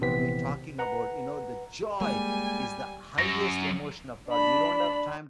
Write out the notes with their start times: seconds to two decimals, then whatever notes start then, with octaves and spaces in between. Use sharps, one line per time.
0.01 A#1 C3 E3 B3 C4 B6
0.79 B4 F#5 A#5
2.01 G3 G#3 A#3 G#5
3.19 F#2 A#6
4.30 D4 B5